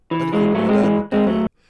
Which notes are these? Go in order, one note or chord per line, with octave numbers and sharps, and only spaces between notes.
E3
E3 G#3
F#3 A3
G#3 C4
E3 G#3
G#3 C4
F#3 A3